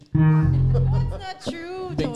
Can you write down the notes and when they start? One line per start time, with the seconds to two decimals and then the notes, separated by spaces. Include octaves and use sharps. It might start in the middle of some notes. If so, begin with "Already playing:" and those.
0.15 D#3
0.43 F1